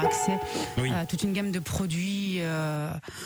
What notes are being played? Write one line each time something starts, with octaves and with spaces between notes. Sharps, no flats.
G#4 A#4 F#5 A5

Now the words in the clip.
accès oui. à toute une gamme de produits euh,